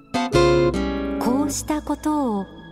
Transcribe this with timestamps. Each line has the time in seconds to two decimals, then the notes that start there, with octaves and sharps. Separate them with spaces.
0.14 B3 F#4 C5 F5 F#5 A5
0.32 A2 C#3 B3 F4 C5
0.74 G3 G#3 C#4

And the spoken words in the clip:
こうしたことを